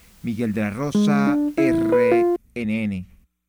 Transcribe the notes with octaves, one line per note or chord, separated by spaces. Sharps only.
G#3
D4
E4
B4
F4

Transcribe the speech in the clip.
Miguel de la Rosa, RNN.